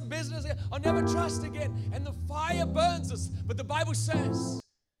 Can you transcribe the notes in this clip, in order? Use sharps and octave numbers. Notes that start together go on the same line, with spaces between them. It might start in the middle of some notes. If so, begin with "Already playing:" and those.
Already playing: A#2
E2
F2
G2
F2
G2 A#3 E4 G4
G2
F2
G2
G2
G2
A2
G2
F2
E2
E3 G3 C4
F2
G2
F2
G2
G2
A2
G2 F3 A3 C4 E4
A2